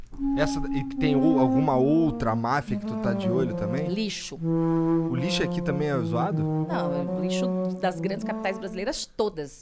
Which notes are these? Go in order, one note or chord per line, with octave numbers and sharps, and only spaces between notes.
C#4
C4
A#3
G#3
G#3
A3
G3
F#3
E3
F3
E3
F3
E3
D#3
F3
F#3
F3
E3
G3
A3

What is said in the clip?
Essa, da- e tem ou- alguma outra máfia que tu tá de olho também? Lixo. O lixo aqui também é zoado? Não, é o lixo das grandes capitais brasileiras todas.